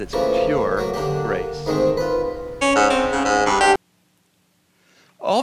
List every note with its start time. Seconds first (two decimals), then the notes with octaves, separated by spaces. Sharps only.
0.13 C#3 E3 F3 A3 A#3
0.77 F#3 A3 A#3
0.94 D3 A#3 D4 G4
1.66 G#2 D#3 G#3 A3 C4
1.97 F4 B4
2.61 C#4
2.75 G#2
2.90 C4
3.12 C#3
3.25 G#2
3.46 G2
3.60 G4